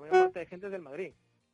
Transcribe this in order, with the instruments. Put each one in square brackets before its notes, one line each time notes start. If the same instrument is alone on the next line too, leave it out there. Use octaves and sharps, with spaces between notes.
[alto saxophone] F#4